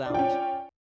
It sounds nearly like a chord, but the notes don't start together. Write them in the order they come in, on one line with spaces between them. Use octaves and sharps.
D5 F4 G5 C#4